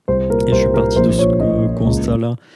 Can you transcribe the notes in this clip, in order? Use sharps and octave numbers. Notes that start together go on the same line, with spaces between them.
C2 C5
A#2 A#4
C2 C5
A#2 A#4
A#1 C5
A#2 C#5
A#2 D#5
A#3
C#2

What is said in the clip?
Et je suis parti de ce constat-là